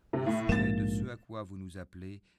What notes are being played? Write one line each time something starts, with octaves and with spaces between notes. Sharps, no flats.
C3
A2
A#1 G#2 A#3 A6 E7